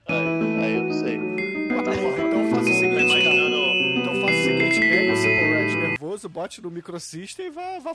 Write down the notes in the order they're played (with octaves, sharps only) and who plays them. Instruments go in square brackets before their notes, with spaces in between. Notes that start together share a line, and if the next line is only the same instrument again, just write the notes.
[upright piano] E3 [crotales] D#7
[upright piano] E4
A3
E3
F#4
D#4
A3
F#3
[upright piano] G3 [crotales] C7
[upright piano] D#4
[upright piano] B3 [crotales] C7
[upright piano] G3
G4
E4
A3
B2
[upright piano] F#3 [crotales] D#7
[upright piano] F#4
[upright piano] B3 [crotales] E7
[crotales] F#7
[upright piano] F#3
[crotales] D#7
[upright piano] F#4 [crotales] E7
[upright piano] B3
F#3
C3
B3
G3
[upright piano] E3 [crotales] C7
[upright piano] C3
[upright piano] E4 [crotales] C7
[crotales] C7
[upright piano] A3
[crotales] B6
[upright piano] F#3 [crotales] C7
[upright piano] A2
[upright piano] A4 [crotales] D#7
[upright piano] D#4
G3
E3